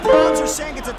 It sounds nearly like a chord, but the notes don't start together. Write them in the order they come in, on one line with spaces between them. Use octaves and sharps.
A4 C5 D#4